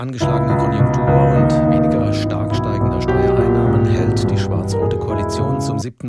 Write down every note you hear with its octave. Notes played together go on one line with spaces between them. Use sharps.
C#2 E4
C#2
B2
C#2
D#2 D#4
D#2 D#4
G#1
E3
B1 E4
B1
B1 G4
A#2
G#2
G#1
G2
E3
A#4
E1 G#4
G#3 E4
C#3